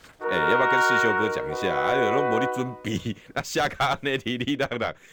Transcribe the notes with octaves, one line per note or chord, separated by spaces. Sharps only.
D#4 F#4 A#4
D#4 F#4 B4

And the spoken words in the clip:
哎，要不要跟世修哥讲一下？啊，有那么的准备，那下卡那提提当当，